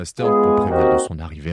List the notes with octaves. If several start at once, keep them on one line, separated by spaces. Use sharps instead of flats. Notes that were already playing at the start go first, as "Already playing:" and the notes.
G#3 B3 F4 G#4
A#3 C4 D#4 F#4 G4 A#4